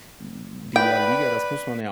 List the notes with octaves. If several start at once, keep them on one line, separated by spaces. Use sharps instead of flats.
B4 D5 G5 B5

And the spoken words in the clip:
die La Liga, das muss man ja